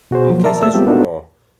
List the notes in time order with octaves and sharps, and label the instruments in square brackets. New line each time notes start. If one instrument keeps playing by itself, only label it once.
[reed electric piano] B2 F#4 G#4 C5
F3 F#3 A#3
A#4 D5 E5 A5
A3 A#3 E5 E6
G3 G#3 B3 C4 F4 G4
B3 D4 D#4 F4 F#4 A4